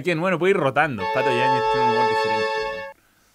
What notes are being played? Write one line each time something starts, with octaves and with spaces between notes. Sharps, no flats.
A4 C#5 A5